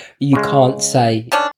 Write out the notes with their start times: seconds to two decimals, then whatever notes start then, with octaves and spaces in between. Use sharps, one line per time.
0.33 C#3 G#3
1.32 D#3 C#4 D4